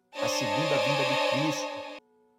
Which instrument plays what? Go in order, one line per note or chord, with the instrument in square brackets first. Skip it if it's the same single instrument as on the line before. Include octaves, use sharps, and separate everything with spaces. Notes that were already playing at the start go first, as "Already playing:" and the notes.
[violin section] D4 C5 C#5 D#5 G#5 A5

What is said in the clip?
a segunda vinda de Cristo.